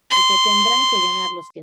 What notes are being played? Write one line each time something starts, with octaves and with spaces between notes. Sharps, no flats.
C6